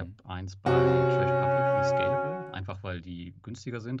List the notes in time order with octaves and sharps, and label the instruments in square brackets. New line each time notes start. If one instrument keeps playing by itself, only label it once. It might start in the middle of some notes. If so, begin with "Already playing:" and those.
[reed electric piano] C3 [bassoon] C#4 [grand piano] F#4